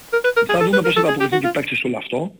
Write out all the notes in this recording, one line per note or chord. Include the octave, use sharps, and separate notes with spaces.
A#4
B4
A#4
G#4
A4
B4
A#4
A4
G#4
G4
F#4
F4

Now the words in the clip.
θα δούμε πώς θα τα αποκριθούν και οι παίκτες του όλο αυτό.